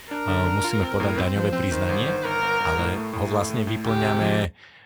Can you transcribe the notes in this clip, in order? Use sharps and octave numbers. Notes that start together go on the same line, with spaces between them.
D4 A#4
D3
D4
F4
C4
A2
C4 C5
F3
C4
D#3
G1
D#3
G1 A#4
G1
G1
A2
A3
A2
A3
A3
A2
D2 G4
C3
F3